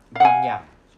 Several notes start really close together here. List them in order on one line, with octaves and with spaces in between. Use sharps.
F5 F#5 G#5